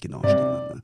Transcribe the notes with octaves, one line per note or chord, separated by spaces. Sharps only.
C3 D5